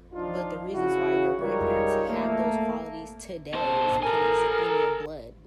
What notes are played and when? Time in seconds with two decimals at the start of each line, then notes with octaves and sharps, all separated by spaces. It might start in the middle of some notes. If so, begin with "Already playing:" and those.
0.13 F3 D4 D#4 F4
0.74 C#3 E4 F#4
1.40 G3 G#3 D#4 F4 A#4 C#5
2.08 A3 A#3
3.53 B2 C5 A5
4.03 A4 A#4 G#5
4.68 A#4